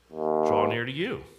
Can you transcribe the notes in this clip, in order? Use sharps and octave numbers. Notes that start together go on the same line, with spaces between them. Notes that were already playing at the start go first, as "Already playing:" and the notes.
D#2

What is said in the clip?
Draw near to you.